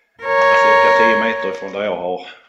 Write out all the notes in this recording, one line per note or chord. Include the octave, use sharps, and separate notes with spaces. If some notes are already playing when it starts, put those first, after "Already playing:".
A#4 C#5